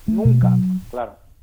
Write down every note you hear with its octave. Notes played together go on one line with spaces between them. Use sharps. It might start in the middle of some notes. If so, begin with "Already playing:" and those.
A3
B2
F#3